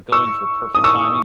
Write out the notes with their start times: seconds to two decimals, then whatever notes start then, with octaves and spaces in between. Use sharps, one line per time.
0.12 C#6 E6
0.75 D#6
0.84 C#6 E6